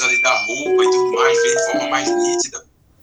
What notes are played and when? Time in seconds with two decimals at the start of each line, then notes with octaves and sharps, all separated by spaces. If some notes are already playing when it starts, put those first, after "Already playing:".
0.04 D7
0.66 F#4
0.86 B5
1.13 A#4
1.38 G6
1.56 E5
1.74 D4
1.92 G5
2.07 F4